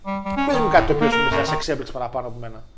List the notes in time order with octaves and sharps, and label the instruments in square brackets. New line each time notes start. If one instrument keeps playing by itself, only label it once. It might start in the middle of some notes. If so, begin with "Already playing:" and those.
[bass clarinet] G3
G3
C#4
D#3
A2
D3
A#3
A#4
F#2
D#3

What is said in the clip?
Πες μου κάτι το οποίο σου σε εξέπληξε παραπάνω από μένα.